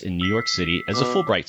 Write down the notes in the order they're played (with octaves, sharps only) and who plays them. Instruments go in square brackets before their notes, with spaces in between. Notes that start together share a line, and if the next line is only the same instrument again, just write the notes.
[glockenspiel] E6 B6 C7
[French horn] B2 [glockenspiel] D6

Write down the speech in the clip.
in New York City as a Fulbright